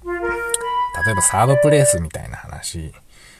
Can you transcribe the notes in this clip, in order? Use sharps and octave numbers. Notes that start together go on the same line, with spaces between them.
F4
A#4
B5
G#6
B5
D5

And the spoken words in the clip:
例えばサードプレイスみたいな話っ